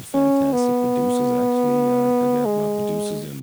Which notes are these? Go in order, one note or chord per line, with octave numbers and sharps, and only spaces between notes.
C#4
B3
G#3